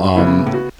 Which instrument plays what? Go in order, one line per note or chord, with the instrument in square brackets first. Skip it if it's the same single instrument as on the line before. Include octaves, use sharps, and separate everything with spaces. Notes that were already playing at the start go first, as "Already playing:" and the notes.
Already playing: [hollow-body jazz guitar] F#2
[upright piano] C#3 E3 B3 E4
[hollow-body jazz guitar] A2
[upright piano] B3 F#4